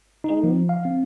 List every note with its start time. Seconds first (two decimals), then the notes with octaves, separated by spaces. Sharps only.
0.24 D#4
0.44 F3
0.69 F5
0.85 C4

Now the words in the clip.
em